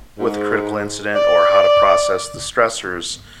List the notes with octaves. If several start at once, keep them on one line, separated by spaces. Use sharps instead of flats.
G#2
D5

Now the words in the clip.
with a critical incident or how to process the stressors